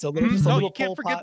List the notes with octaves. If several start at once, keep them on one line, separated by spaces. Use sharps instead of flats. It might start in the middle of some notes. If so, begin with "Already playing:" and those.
A#3
G3
D3